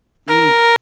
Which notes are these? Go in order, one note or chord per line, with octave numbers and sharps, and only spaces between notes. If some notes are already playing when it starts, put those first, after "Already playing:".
A#4